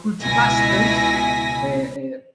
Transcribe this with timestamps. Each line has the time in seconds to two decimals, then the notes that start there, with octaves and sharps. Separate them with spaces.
0.21 C#2 B2 E4 G#5 A#6 B6